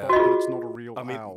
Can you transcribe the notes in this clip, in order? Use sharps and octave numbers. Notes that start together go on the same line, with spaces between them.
F4 F#4 G#4 D#5